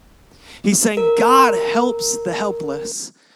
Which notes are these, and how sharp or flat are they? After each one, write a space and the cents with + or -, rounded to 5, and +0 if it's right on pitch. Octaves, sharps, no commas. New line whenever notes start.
A#4 -5